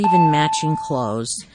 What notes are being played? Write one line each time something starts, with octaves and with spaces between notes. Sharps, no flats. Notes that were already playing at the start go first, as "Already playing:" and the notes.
A5